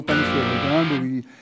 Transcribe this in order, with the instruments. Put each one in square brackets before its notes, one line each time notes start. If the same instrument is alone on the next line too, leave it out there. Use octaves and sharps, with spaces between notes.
[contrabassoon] A#1 [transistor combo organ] F#2 D5 E6 [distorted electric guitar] F3 G4 [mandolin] F5 F#6